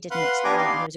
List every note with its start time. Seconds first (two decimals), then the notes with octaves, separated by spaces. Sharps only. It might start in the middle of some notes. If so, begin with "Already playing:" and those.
0.11 B4 F5 F#5 C6 F#6
0.44 B3 D4 G4 G#5 A#5 D6
0.57 D#4 D5 F5 C6